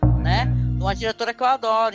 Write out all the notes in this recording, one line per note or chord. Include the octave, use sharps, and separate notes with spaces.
B1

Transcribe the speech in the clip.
né? De uma diretora que eu adoro.